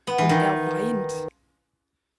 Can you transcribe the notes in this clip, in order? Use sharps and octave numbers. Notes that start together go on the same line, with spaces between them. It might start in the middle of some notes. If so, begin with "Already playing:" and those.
B3
E3
D#3